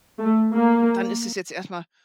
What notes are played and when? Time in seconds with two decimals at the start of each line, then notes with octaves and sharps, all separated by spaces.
0.19 A3
0.54 A#3